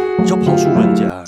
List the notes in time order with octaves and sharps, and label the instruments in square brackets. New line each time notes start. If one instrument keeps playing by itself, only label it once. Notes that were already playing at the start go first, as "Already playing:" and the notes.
Already playing: [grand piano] F#4 G#4
[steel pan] F#3 A3
[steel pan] D3 [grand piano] F4 G4
[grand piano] E4
[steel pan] F#3 A3 [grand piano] F4
[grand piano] E4